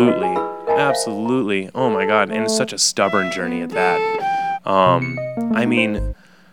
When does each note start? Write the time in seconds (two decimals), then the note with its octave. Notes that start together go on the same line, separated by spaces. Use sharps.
0.06 F4 F#4 B4 D#5
0.21 G#4 G#5
0.36 E4 G#4 B4 B5 E6
0.67 A#4 D#5 G#5 A5 B5
0.87 C5 E5 F5
1.26 A#5
1.77 A4
2.29 A3
3.01 E5
3.43 B3
3.73 A4
4.22 G5
4.86 C3
5.02 C#7
5.17 D#5
5.37 A#3
5.51 A3
5.66 D#4
5.77 C5
5.98 G#1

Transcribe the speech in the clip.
Absolutely. Absolutely. Oh my God. And it's such a stubborn journey at that. Um, I mean,